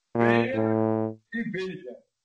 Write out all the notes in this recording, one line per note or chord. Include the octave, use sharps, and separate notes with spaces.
A#2
A2